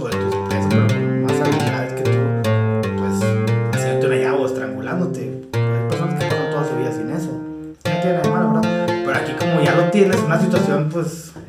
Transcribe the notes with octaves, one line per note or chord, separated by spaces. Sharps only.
G2
G2
G2
A2
C3
D3
F3
D#3
D3
C3
A#2
A2
G2
A2
A#2
C3
A#2
D3
F3
D#3
F3
A3
F3
F3
D#3
F3
F3
A#3
A3
G3